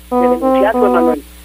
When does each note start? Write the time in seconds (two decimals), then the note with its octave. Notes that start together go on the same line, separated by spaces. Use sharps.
0.12 B3
0.42 C4
0.75 B3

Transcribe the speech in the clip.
de denunciarlo, Emanuel.